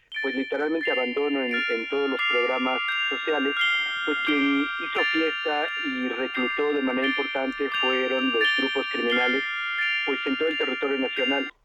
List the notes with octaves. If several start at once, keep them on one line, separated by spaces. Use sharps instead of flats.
A6 D7 G7
A6 C7 F7
F6 A6 D7 F7
D6 F6 C7 F7
G6 F7
F6 C7 G7
D6 G6 D7 G7
A6 D7 F7
G6 F7
D6 G6 C7 F7
A6 D7 G7
D6 G6 F7
A6 D7 G7
F6 C7 G7
A6 D7 F7
A6 F7
G6 C7 F7